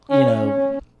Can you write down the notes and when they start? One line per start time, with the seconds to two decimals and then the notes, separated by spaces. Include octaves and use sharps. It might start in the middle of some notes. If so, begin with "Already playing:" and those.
0.11 C#4
0.44 C#4